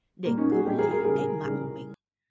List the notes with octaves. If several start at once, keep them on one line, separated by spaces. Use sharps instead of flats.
A#2 G3 A#3
C#4 D#4
F#4 G#4
A#2 G3 G4 A4
G#4 A#4
G#4 A#4
C#3 E3 G3 G#4 A#4
C#3 E3 G3